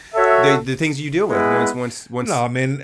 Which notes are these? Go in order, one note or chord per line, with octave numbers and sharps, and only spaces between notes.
F#4 A4 C#5 E5
G#3 B3 E4 G#4 B4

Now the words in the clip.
the, the things you deal with once once once no, man.